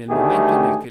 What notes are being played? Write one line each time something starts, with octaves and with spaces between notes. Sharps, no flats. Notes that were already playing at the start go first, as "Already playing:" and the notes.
D2 D#3 A3 G4 G#4